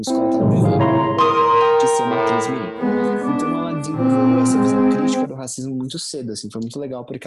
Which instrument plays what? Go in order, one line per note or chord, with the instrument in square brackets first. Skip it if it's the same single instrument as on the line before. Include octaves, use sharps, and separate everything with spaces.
[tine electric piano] C4 E4
A#1 A2 C3 D#3 F#3 G#3
G#2 D3 G#4 F5
E4 C#5 A#5 C6
[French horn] A#4 [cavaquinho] C6 D#6
[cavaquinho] G5
[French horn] A2
[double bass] G#3 B3
D4
A#2 C4
G#3 C4